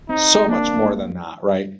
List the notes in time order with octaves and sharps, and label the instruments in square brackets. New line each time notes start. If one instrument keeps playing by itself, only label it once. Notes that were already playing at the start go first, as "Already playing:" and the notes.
[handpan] C4 [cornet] D#4
[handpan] A#3 [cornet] D4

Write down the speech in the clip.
So much more than that, right?